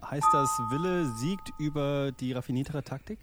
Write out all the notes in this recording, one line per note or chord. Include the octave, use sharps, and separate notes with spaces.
A5 D#6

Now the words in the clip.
Heißt das, Wille siegt über die raffiniertere Taktik?